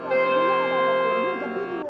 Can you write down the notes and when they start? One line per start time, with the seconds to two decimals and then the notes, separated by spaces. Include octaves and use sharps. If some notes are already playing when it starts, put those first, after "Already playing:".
Already playing: C3 F3 A#3
0.10 C5
0.26 C5
1.09 C3 F#3 A#3